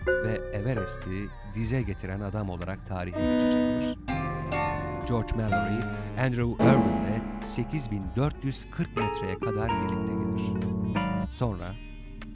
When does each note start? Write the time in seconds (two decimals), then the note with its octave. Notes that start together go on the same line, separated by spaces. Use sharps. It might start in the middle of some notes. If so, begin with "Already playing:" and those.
0.07 F#4 C5
0.77 A4 C#5
3.14 B3 D#4
4.08 F1 D#3 C4 F4 G4
4.52 D4 F4 F#4
5.48 G#2 G#3 A#4 F5
6.59 C#2 A#2 E3 A3
8.97 G#4 A4 C#5 E5 G#5 A#5
9.43 G4
9.69 F#2 A2 E4 A#4 A#5
10.95 G#2 D#3 F#3 D5 F5 B5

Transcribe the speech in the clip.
ve Everest'i dize getiren adam olarak tarihe geçecektir. George Mallory, Andrew Irwin'le 8440 metreye kadar birlikte gelir. Sonra,